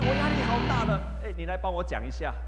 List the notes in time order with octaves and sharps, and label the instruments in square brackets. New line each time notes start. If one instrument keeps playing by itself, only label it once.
[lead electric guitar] D#2 G3